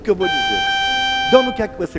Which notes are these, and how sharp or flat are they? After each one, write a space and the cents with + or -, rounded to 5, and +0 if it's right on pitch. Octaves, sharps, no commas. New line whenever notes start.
G5 -5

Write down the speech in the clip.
o que eu vou dizer. Deus não quer que você